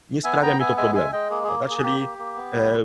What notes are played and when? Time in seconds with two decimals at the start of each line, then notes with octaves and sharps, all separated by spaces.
0.24 B3 E5 G#5
0.42 B3 G5 A#5
0.60 B3 E5 G#5
0.77 G#3 E5 G#5
0.95 G#3 E5 G#5
1.12 G#3 D#5 G5
1.30 A#3 G#4
1.43 A#3 G#4
1.65 A#3 G#4
1.77 G#4
1.83 A#3 G4
2.00 A#3
2.18 A#3
2.35 B3
2.53 G3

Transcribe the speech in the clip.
nie sprawia mi to problemu. Prawda? Czyli e,